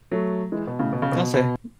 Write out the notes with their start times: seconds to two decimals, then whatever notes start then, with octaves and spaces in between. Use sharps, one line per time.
0.11 F#3 A3
0.52 E3 G#3
0.67 B2
0.79 A2 C#3
0.93 B2
1.02 C#3
1.12 B2
1.34 B2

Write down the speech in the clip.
No sé.